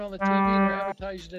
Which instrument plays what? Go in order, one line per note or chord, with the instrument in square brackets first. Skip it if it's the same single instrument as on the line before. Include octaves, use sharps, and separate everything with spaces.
[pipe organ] G3